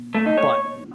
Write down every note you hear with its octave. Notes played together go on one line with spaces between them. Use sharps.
A3
D#4
C#5